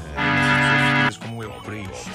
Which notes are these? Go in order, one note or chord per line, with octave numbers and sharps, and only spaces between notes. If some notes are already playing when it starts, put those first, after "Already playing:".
C#3 G3 B3 D4